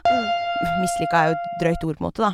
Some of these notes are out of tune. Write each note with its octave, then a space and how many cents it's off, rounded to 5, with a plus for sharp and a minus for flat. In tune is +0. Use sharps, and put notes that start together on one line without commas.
F5 -15